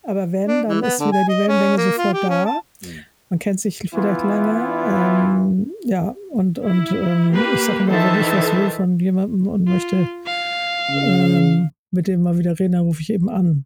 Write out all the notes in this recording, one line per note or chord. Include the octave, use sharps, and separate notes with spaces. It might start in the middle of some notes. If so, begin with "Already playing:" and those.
D4
E3
B3
D3
G#5
D#5
C#4
A#3
F4
G4
C#4
A5
E3 B3 E4 F4
E4
A#3 G4 B4
D#3 E3 A4 C5 E5 A5
F4
F5
C#3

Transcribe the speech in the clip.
Aber wenn, dann ist wieder die Wellenlänge sofort da. Mhm. Man kennt sich vielleicht lange. Ähm, ja, und, und ähm, ich sage immer, wenn ich was will von jemandem und möchte ähm, mit dem mal wieder reden, dann rufe ich eben an.